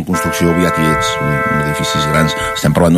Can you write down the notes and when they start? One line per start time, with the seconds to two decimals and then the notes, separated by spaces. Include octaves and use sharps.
0.13 A4 C5 E5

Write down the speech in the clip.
en construcció, aviat hi ets, edificis grans, estem parlant